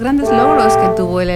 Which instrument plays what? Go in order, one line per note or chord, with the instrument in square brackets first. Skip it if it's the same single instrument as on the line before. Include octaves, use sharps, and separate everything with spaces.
[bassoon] A3 [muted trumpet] G4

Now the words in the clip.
grandes logros que tuvo el